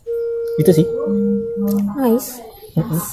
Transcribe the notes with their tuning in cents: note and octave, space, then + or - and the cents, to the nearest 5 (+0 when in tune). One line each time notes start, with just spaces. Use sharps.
A#4 -10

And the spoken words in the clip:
Itu sih. Nice.